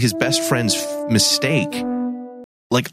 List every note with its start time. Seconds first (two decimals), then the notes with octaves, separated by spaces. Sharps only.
0.11 E4
0.65 D4
1.17 D4
1.72 B3